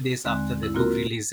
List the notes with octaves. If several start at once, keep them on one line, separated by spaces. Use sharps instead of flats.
D#2 D3 G#3 C4 G#5 F#6
E4
A#3 C4 F4 F#4 A#4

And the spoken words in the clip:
days after the book release.